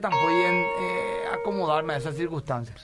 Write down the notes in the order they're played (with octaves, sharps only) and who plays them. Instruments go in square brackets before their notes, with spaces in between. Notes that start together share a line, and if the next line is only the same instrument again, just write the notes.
[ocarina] A#4 [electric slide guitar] C#5 [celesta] A#5